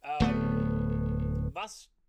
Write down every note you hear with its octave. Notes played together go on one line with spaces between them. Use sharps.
D1 A3 B3